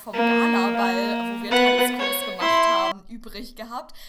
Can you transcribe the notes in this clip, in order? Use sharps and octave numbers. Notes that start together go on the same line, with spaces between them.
A#3
A#3
B3 F#5
C#5
E4 C6